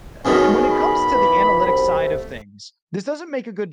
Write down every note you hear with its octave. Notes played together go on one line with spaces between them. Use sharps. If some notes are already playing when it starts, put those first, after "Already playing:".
F#2 B2 D#3 G#4 C#5
B5
E3
C2 B5
A3